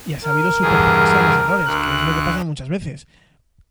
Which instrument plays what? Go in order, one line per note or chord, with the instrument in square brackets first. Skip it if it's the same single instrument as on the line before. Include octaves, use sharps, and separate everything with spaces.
[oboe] A#4
[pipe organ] E2 G2 G#4
D2 F#6